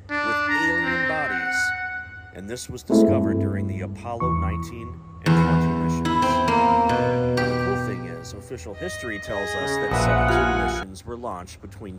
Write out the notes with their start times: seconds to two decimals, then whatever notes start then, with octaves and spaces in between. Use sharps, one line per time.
0.10 D4
0.50 A#5
0.84 C4
1.29 F#5
2.90 G#3 A3 C4 E4
3.08 G2
4.20 E2 E3 C#6
5.26 E2
6.05 E4
6.22 C4
6.48 A#3
6.89 B2
7.37 G4
8.75 D#5
9.24 G#4 D#5
9.56 C#3
9.91 A#1 F4 B4 E5 F#5 D#6
10.28 F4 G4 G#5 F6